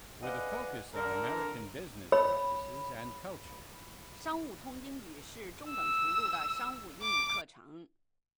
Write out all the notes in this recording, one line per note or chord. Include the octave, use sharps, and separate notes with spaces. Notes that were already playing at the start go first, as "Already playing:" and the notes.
G#4 B4 D5 D#5 F5 F#5
D3 A#4
C#5 B5
E6
D6